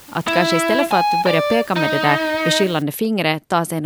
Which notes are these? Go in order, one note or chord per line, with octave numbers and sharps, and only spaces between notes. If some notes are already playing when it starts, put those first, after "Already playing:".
E4
G#5
D5
D#4